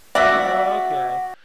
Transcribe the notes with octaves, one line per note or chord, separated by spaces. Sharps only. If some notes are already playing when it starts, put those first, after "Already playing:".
F#4 D5 E5 F#5